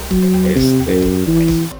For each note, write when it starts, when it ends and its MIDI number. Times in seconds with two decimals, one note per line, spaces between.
0.11 0.55 54
0.55 0.80 48
0.88 1.26 42
1.27 1.63 52